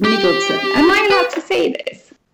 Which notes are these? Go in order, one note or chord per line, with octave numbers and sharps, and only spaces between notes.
G4
B4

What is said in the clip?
Middleton, am I allowed to say this?